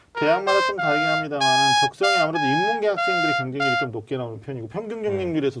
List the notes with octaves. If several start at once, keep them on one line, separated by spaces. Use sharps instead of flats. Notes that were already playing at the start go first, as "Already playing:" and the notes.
A#4
C5
F5
G#5
F5
G#5
F5
F5